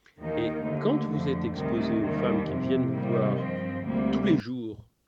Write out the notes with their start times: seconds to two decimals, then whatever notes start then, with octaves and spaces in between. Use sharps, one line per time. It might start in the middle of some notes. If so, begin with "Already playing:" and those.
0.19 D#2 D#3 A#3 D#4
0.64 D#2 D3 A3
1.09 F2 D3 F3 A3
1.55 D2 C3 D#3 G3
2.01 D#2 D#3 G3
2.47 F2 C3 F3
2.93 C3 D#3 G3 A#3
3.37 G2 F3 C4
3.83 D2 C3 G3 A#3